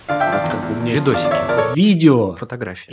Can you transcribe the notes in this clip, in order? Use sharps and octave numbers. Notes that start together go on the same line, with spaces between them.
D3 D5 F5
E5 G5
F3
D5 F5
E2
E2
E2
F3
E2 D5 F5
D5
E2 C#5 E5
F3 A#4 D5
A4 C#5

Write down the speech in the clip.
вот как бы у меня Видосики. есть видео фотографии.